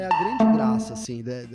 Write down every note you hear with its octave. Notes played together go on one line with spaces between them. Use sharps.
A5
A3